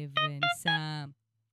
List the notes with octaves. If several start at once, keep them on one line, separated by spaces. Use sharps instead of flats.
D#5
F5
G#5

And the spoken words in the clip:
וניסה...